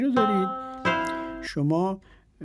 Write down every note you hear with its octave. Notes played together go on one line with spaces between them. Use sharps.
C4
E4 C5 F5